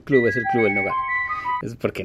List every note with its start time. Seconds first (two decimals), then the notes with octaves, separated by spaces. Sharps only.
0.12 B6
0.27 G#6
0.45 G5
0.58 C#7
0.75 C#7
0.90 C6
1.08 B6
1.29 D#6
1.45 B5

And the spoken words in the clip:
club es el club del Nogal. Porque